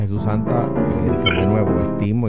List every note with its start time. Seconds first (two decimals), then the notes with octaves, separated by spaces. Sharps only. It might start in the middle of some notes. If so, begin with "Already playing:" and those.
0.16 C2 C3 E3 A3
0.45 C#3 E3 G3 C4 E4
0.76 D2 C#3 F3 A#3 D4
1.06 B2 G3 B3 E4
1.36 B2 G3 B3 E4
1.66 C3 E3 G#3 C4 D#4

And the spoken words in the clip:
Jesús Santa, eh, que de nuevo estimo